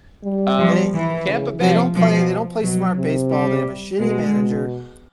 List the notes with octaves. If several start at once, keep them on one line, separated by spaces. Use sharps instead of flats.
G3
F3
E3
C#3
C3 F3
B2 F3
B2 F#3
C3
G3
B2 G#3
B2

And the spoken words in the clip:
Um, They- Tampa Bay. They don't play. They don't play smart baseball. They have a shitty manager.